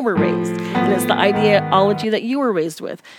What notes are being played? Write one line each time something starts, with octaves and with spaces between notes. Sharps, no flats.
A2 F3
A2 F3 B3
G#2 D#3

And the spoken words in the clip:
were raised right. and it's the ideology that you were raised with